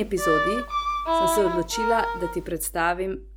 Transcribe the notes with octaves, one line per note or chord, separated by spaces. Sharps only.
D5
D6
E4
A#4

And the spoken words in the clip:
epizodi sem se odločila, da ti predstavim